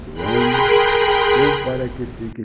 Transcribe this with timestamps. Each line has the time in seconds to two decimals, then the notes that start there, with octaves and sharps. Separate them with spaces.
0.13 G#4 A#4 G5 B5 C6 F#6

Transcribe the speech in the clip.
do amo ou para que fique